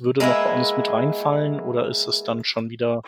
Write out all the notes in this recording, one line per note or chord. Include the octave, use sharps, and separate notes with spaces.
G#3 A#3 B3 E4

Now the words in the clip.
würde noch bei uns mit reinfallen oder ist es dann schon wieder?